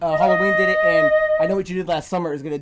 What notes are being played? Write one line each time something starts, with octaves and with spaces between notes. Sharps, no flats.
D#5
F5
D#5